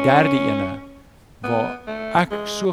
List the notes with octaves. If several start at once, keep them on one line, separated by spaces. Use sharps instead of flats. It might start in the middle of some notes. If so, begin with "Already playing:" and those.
Already playing: C#4
B3
A3
G#3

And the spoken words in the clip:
derde ene waar ek so